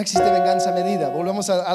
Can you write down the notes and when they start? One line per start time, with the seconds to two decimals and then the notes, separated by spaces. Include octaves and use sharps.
0.16 F#4 C#5 F5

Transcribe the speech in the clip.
existe venganza medida. Volvemos a,